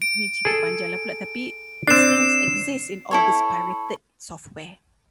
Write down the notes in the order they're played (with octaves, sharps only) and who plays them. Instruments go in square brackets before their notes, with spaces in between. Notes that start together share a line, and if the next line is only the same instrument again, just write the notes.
[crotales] D7
[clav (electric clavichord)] G#4 A4
[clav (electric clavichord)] C4 D4 [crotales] C7 E7
[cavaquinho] E4 A4 C#5